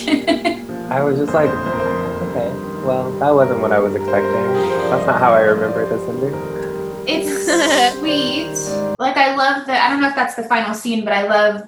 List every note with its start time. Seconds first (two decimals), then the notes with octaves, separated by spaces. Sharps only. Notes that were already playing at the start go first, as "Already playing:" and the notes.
Already playing: A#2 G3
0.10 A#2
0.30 A#2
0.50 A#2
0.69 F3
0.88 A#2
1.07 D3
1.28 F2 C5
1.46 F2 C5
1.66 F2 C5
1.73 A#4
1.80 C5
1.86 F2
2.05 F2
2.25 G2
2.44 G2
2.63 D#3
2.82 G2
3.03 G3
3.22 G3
3.41 G2 A#4
3.61 G2
3.80 G2
3.99 G3 A#4
4.08 C5
4.16 A#4
4.19 G2 C5
4.32 A#4
4.38 G3
4.48 G4
4.54 G#4
4.58 F3
4.63 A#4
4.70 C5
4.77 F3 D5
4.97 G2 D#5
5.08 D#5
5.16 F3 D5
5.36 F3
5.55 F3
5.64 D5
5.75 G3 C5
5.95 G3
6.13 D#3
6.33 F2 A#4
6.53 G3
6.72 G3
6.91 G3
7.11 G3
7.31 G3
7.49 G3 C5
7.70 G3
7.89 G3
8.04 D5
8.08 D#3 C5
8.27 D#3
8.47 G3
8.66 G#2 D5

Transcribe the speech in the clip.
I was just like, okay, well, that wasn't what I was expecting. That's not how I remember this ending. it's sweet like i love the i don't know if that's the final scene but i love